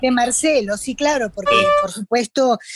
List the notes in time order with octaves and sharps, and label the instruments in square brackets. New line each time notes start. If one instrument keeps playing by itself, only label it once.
[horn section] D5